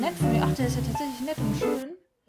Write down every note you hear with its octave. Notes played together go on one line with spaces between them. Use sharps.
D2 D#3 F#3 D4 F#4 F5
D2 C3
A5
C2 D3
B3 G#4 A4 B4